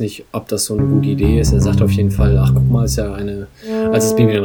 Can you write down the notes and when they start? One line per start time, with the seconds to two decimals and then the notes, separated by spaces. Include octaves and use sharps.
0.79 C#3
1.23 D2
1.47 C2
1.62 G2
2.19 C2
3.64 A3